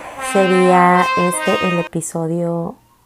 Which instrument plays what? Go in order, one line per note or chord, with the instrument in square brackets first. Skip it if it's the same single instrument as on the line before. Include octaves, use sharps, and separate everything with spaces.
[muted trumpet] C4
C5
D#4